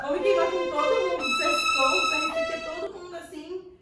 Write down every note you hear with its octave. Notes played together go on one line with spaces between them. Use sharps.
C5
C5
E6
E5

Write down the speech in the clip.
Vou me queimar com todo mundo do CESCOM, do CRC, porque é todo mundo assim,